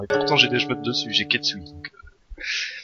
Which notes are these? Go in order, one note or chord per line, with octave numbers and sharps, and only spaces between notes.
D3 D4 G#4 C#5 F#6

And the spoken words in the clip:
Et pourtant j'ai des jeux dessus, j'ai Ketsui. Donc, euh...